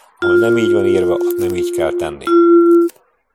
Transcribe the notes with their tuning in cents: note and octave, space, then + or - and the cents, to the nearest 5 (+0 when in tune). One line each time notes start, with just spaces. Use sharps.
F4 +5
F4 -40